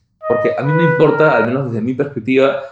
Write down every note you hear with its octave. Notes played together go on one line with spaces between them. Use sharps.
D#5
B4
A#4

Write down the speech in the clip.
Porque a mí me importa, al menos desde mi perspectiva,